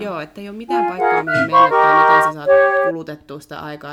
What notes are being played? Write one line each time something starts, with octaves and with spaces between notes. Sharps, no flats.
F4 G#5
F4 G#4 A#4 F#5
E5 F5 F6 F#6
C5 F5 B5 C#6
G4 A#4 D#5 C#6
G4 C#5